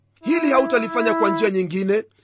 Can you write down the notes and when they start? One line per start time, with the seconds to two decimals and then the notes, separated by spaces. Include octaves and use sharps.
0.24 E4
0.88 E4